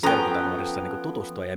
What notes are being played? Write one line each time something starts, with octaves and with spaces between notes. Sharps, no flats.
F3 B3 C#4 A4 B4 G5 A#5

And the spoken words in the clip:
seurakuntanuorissa niin tutustua ja